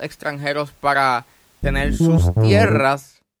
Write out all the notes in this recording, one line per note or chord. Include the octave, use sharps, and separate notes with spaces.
F1
G#1
E3
F2
A2
G2
A2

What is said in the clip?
extranjeros para tener sus tierras